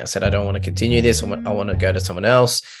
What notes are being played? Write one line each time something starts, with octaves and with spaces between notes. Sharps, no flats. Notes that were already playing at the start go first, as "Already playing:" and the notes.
F#2
D#2
A#3
F#2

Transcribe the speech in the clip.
I said, I don't want to continue this. I want, I want to go to someone else.